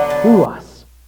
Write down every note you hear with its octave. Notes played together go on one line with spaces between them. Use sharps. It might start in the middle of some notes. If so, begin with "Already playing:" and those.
Already playing: D3 F#3 B3 D4
A5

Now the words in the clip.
through us.